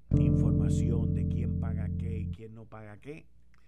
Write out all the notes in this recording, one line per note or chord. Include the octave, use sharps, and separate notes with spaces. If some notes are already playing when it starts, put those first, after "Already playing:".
F1 D3